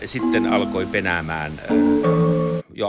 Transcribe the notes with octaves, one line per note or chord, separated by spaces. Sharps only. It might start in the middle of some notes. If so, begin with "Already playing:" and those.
B3 E4
G#3
A#3 D4 A4
E3 F3 A4 C5 C#6